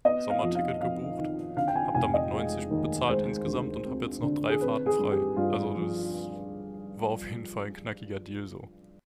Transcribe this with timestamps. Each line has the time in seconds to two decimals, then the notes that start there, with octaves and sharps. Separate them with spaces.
0.05 B3 D#5
0.30 F5
0.43 F2
0.55 F5
0.81 F2 F5
1.19 D#3
1.57 D3 F5
1.68 G5
1.76 G#5
1.95 F1 G#5
2.14 D#5
2.33 G#3
2.71 D#2
3.08 G#3 C5
3.46 D2
3.85 C4
4.22 D3
4.49 G#4
4.61 C4 B4
4.86 G#4
4.99 G2
5.12 G4
5.36 G2 F4
5.75 F3